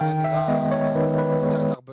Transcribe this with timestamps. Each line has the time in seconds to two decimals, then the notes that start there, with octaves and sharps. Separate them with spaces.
0.01 D#3 G5
0.24 E5
0.48 G#3 B3 D#5
0.71 C#5
0.95 D#3 B4
1.18 B4
1.42 G#3 B3 C#5